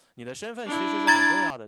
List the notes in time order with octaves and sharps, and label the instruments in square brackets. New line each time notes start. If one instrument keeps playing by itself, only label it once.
[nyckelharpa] D4 E4
[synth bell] A#5 G#6 A6